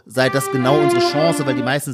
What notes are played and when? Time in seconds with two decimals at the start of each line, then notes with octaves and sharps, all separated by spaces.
0.20 G4
0.65 F4
1.10 D4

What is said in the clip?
sei das genau unsere Chance, weil die meisten